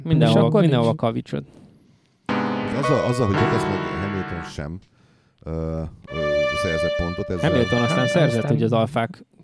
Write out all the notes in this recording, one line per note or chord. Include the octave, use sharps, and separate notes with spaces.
D#3
G#2 C3 G#3 B3 D4
B4 D#5 C#6
D3 D#3 G3 D4 E4 F#4
D5
D5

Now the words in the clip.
És mindenhol, akkor mindenhol nincs. kavicsod. most azzal, azzal, hogy Bottas meg Hamilton sem ö, ö, szerzett pontot, ezzel Hamilton aztán Ham- szerzett aztán- ugye az alfák